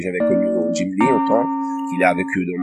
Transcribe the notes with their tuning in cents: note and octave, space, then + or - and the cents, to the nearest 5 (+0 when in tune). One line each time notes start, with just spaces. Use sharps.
A#3 -20 D#4 +30 D5 +0
C#4 -20 A#5 -30 D6 +0